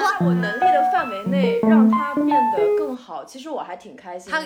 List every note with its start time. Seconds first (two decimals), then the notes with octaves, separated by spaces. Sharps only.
0.20 F3
0.43 G#6
0.62 F#5
0.98 E6
1.26 F#3
1.43 A#4
1.63 A3
1.93 C6
2.17 D4
2.31 A5
2.57 G#4